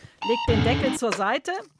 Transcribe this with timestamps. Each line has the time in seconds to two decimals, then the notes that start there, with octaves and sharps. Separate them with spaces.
0.22 A5 A#5
0.48 F2 G#2 D3 D#3 C#4
0.83 G3 A3 C4 D#4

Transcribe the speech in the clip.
leg den Deckel zur Seite